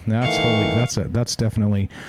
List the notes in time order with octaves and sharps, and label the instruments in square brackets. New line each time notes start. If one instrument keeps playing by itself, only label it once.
[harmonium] D#3 E3 A3 [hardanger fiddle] F5 C#6